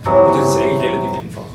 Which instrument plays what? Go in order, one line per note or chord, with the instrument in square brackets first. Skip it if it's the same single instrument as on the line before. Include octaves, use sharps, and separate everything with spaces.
[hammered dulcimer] G2 C3 E3 F#3